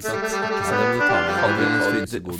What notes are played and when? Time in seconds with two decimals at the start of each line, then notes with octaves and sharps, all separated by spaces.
0.04 A3
0.13 G3
0.22 A3
0.33 G3
0.42 A3
0.51 G3
0.61 G3
0.71 B3
1.00 D4
1.09 G4
1.13 F4
1.28 G3
1.37 F3
1.47 E3
1.57 D3